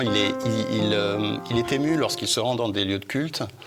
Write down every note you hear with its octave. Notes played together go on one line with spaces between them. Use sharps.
C4
C4
F3
G4
F4
F4